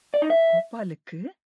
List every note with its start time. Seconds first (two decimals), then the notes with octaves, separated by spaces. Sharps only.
0.14 D5
0.22 D#4
0.30 E5